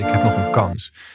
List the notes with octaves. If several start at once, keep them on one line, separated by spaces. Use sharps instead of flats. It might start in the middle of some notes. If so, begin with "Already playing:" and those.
Already playing: D3 F3 A#3 D4 F5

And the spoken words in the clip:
Ik heb nog een kans.